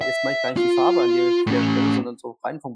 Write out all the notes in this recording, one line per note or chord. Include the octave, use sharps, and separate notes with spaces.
E5
F4
A2 C#4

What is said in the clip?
jetzt mache ich gar nicht die Farbe an der, der Stelle, sondern so rein vom